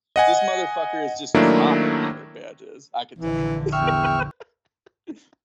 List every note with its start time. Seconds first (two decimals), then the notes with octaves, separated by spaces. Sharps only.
0.16 D#5 F#5 G#5
1.34 D#3 F#3 A3 A#3 D4 E4
3.19 A#1 D3 E3
3.73 E2 E5 G5 C#6 F6